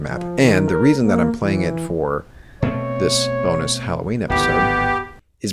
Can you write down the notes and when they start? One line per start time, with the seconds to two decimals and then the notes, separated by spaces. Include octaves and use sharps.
0.09 F3
0.43 D#3
0.68 A#4
1.02 A#3
1.41 E3
2.62 B2 A3 C4 C#5
4.30 D1 G#1 B3 G4